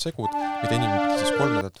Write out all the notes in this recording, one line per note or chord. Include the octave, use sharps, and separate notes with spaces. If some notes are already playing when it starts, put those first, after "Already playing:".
D4 A5
A5
G5
F5
G5
D4 F5
C5
A#4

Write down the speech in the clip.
segud, mida inimene pidi siis kolm nädalat